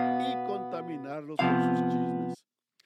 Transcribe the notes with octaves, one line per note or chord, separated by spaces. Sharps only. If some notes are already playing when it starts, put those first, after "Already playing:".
Already playing: B2 B3 F5
C3 F3 B3 F5